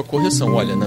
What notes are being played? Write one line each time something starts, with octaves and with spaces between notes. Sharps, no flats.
D4 A#5
C3
G3 C6
A#3